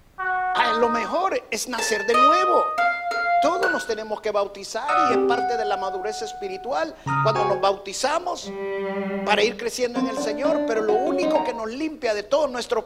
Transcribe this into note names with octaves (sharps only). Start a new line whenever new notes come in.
F#4
D#4
A5
D#5
F5
F5
F#6
D5 F#5 D#6 E6
C4 G4 G#4
F#5
C#3 A#5 D#6 F6
F#4 G#4 C5 G5 G#5 C#6
G3
C4
D4
D4
E4
F#4
C#4
D#4
A#5